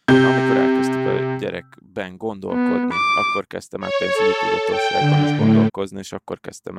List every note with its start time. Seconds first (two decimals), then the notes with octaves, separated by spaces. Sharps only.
0.08 C3 G6
2.52 B3
2.94 D6
3.80 C#5
4.13 A4
4.70 G5
5.00 D3
5.37 A2